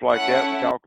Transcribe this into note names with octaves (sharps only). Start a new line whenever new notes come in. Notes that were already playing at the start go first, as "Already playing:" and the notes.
A3 C#4 E4 F#5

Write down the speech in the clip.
like that. We talked